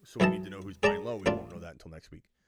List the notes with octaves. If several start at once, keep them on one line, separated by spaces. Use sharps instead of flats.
B1 E3 E4 D#5 A5
G#4 D5 A5 A#5
A1 D4 F4 D5